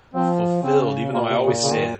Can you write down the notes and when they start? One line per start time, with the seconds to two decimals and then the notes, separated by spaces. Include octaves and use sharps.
0.14 F3 C4
0.63 C#3 C4
1.13 A#2 A#3
1.30 C3
1.47 C#3
1.63 C#3
1.74 D#3